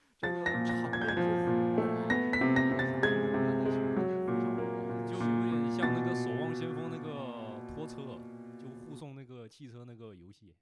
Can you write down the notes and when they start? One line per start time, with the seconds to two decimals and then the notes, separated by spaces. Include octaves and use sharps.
0.23 F3 A6
0.46 A#6
0.54 A#2
0.69 A#6
0.85 A#2
0.93 G#6
1.01 G6
1.08 G#6
1.17 F3
1.47 A#2
1.78 A3
2.10 B3 A#6
2.33 B6
2.41 C3
2.56 A#6
2.71 C3
2.79 A6
3.03 G#3 G#6
3.34 C3
3.65 G#3
3.96 F#3
4.28 A#2
4.58 A#3
4.89 A#2
5.20 A#2
5.51 A#2
5.83 B2 A6